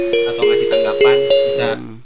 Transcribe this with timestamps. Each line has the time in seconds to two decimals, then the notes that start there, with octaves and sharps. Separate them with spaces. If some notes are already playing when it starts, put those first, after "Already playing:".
Already playing: F4 C#5
0.13 A#4
0.42 G#4
0.72 C#5
1.01 G#4
1.30 C#5